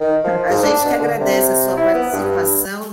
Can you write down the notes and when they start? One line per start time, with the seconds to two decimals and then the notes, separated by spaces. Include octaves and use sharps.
0.01 D#3
0.24 F3
0.49 G#2
0.63 D4
0.85 B2
1.00 D3
1.21 C3
1.77 E4
1.94 B3
2.13 G2